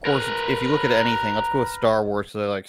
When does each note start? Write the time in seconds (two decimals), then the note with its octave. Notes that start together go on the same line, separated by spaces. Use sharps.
0.05 A#4 B4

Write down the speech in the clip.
course, it's, if you look at anything, let's go with Star Wars, so I like